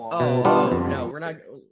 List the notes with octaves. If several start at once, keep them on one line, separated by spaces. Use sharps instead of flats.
B2
G3 B3 D4 F4
F2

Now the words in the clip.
on. Oh, oh no, we're not.